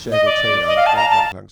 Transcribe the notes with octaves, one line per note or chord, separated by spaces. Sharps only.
D#5
D5
D#5
F5
A5
A#5
A5